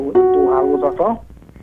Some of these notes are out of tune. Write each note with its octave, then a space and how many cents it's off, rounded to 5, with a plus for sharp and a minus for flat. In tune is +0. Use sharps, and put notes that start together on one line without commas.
F#4 +5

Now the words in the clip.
hálózata,